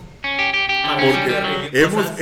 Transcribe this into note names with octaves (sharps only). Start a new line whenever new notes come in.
C#4
G4
G4
G4
D3
C#4
G3
G3
F#3